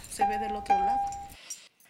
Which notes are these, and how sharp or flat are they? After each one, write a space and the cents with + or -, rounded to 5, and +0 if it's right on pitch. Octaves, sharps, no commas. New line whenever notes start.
G5 +35
G5 +35